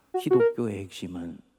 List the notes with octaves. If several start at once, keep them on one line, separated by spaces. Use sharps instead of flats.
F#4
F#4
A#4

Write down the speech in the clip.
기독교의 핵심은